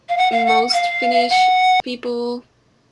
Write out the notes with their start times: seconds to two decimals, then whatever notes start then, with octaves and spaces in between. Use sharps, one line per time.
0.09 F5
0.18 F#5
0.32 F5
0.46 F#5
0.73 F5
1.30 F#5